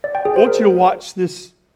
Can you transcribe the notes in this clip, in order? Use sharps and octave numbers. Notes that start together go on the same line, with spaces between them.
D5
G5
G#4
C5
A#4